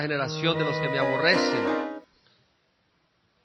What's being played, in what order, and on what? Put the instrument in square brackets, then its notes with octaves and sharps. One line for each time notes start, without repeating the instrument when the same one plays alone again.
[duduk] D#3
[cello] B4 D#5
[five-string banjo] C#4
[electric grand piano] C4 D4 F4 [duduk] A#4
[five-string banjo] C#4 D#4 G#4